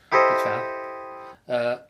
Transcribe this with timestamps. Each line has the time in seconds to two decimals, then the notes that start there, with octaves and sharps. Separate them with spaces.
0.12 E4 G4 A4 C5 D#5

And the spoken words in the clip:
big fan. Uh,